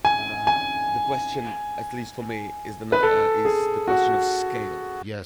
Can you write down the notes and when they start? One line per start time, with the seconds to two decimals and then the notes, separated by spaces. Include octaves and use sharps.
0.05 G#5
0.47 G#5
2.92 B4
3.03 A4
3.45 G#4
3.88 F#4